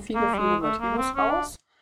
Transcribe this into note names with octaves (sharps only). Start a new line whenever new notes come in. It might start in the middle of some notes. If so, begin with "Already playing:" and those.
A#3
G3
G#3
A3
A#3
C4
C#4
D4